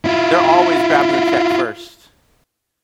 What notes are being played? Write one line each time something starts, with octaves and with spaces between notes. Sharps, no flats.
E4 F4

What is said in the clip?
They're always grabbing the check first.